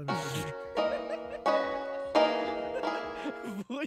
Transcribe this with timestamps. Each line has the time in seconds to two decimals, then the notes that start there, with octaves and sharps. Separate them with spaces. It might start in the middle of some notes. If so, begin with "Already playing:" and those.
0.08 C#4 F#4 A#4
0.77 E3 A#3 D#5
1.46 C#4 F#4 B4 D#5
2.15 E3 A#3 D#4 G#4 D#5
2.83 A#3 E4 G#4